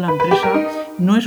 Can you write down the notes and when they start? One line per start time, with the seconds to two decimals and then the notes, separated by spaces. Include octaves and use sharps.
0.08 B4
0.20 B4
0.31 G4
0.43 A#4
0.54 D#4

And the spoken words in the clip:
la empresa, no es